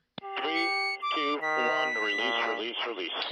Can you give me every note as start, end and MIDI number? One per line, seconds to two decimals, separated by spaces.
0.24 1.00 67
0.54 0.95 97
1.02 1.34 86
1.42 1.88 51
1.42 2.57 95
2.17 2.58 46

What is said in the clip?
3, 2, 1, release, release, release.